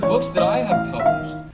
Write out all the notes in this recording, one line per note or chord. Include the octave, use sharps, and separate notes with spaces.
A1 C#5
A1 D#5
A1 F5
E5
D#3 F5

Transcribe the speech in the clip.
books that I have published.